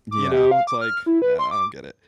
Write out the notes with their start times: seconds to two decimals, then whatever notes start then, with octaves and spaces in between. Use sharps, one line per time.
0.11 D6
0.32 G4
0.51 F5
0.67 D6
0.81 F6
1.06 E4
1.22 B4
1.39 C6
1.51 D6